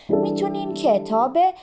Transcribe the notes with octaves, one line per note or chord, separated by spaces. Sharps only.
E3 G3 D4 A4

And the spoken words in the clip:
می‌تونین کتاب